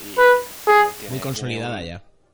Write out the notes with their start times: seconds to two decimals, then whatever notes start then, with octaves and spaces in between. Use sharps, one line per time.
0.18 B4
0.67 G#4